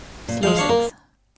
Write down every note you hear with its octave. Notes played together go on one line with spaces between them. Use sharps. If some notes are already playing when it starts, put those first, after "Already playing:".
A#2
F3 G#3 F5
D4 C#5 F5
A#3 A#4